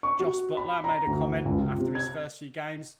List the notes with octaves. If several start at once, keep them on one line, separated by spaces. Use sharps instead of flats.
C#6
F#4
B5
A#5
D2
C#2
F4
C3
G#6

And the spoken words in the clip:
Josh Buttler made a comment after his first few games.